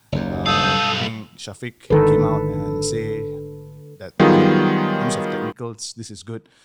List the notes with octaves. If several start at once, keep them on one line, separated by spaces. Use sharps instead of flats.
F#1 D#2
B1 G2 A4 F5 D#6 G6
G#1 D3 D#3 A4 B4
D#3 F#3 G3 B3 F4 G#4